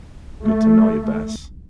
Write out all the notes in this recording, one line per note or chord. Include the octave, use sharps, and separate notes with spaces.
A3